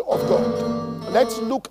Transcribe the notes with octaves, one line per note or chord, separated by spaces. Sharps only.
A1 G2 D3 B3
A#3
A3
A#3
A#3
A3
A#3
A3